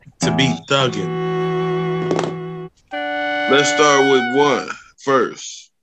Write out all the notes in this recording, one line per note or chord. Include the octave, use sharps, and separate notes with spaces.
E2
E3 F#4
D4 F#5